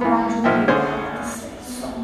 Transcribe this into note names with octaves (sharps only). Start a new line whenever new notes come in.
E3 B3
B1 F3 E5 G5
G#1 D3 C#4 G#4 C5